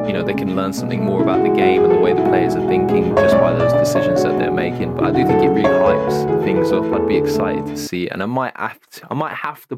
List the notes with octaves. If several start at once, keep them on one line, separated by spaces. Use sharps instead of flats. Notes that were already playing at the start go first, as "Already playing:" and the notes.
Already playing: B1 A3 D5
G#3
C#3
C#3
B2
A3
C#3 E4
F#4
G#3
F#2 F#4
G#4
E3
A4
B1 G#4
F#4
E4
B1 F#4
E1 E4
E1 F#4
A1 G#4
A1
C#5
B1 D5
B2
D5
D3 D5
D3 C#5
G#3 F#4
B1
B2
E2
D3 E4
F#4
F#3
A4
C#3
C#3 C#5
D2 B4
D2 F#4
E3 G#4
A4
E3
B4
A3 B4
E2 A4
D3
A3
D3